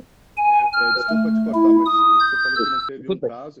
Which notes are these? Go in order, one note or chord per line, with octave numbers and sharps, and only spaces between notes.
G#5
F6
A3
E4
D#6
G6
E6